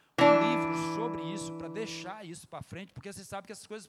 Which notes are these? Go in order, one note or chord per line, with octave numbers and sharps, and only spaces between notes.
E3 D4